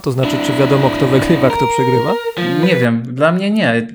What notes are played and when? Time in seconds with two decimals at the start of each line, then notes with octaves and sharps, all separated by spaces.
0.24 D4 E4
1.50 A#4
2.38 F3
2.63 B4